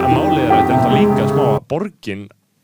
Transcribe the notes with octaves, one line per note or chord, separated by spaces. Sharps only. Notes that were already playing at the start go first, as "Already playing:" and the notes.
Already playing: F2 G4
D#3
D#3
F2 G4
C3
G#3
C#3
C#3